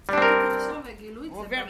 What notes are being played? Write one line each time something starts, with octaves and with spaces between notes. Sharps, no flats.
G3 C4 D4 A#4